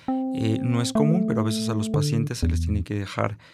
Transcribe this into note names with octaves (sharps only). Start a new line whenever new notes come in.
C4
A3
D3
E2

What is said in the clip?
Eh, no es común, pero a veces a los pacientes se les tiene que dejar